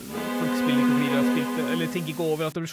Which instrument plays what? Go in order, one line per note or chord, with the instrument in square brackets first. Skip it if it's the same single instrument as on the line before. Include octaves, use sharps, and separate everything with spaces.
[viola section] G#3 B3 C5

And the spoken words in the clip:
folk spiller ikke fordi de har spilt det, eller tenker ikke over at det blir